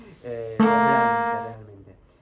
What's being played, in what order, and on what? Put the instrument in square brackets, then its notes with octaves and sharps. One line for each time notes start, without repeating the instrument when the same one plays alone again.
[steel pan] A3 [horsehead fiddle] A#3